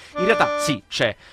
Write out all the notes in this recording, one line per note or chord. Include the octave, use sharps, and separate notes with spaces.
D4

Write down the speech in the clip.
In realtà, sì, c'è.